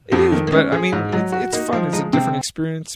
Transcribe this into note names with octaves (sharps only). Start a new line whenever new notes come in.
F2 F3
D#3
A#3
G#3 C#4
F3 G#4
G#2 F#3
F#3 G#3
F#4
A#3 D#4
F3 C4
G#3 D#4
C3 C4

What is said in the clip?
It is, but I mean, it's it's fun. It's a different experience.